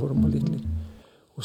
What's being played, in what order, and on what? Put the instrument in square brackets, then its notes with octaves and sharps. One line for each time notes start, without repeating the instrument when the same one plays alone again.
[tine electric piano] E2 [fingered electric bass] A3
[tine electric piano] C#3 E3
E2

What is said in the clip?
vorum á litlir og